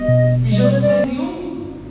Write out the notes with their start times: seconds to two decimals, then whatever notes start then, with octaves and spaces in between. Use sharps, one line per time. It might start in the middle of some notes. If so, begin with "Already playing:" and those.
Already playing: B3 D#5
0.08 B2
0.52 G3 D#5
0.62 D5
0.71 C#5
0.81 D5